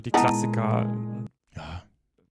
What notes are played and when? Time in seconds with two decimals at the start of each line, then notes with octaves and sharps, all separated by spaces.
0.14 A#2 G#3 B3 D#4 E4 A5 B5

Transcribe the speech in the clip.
die Klassiker. ja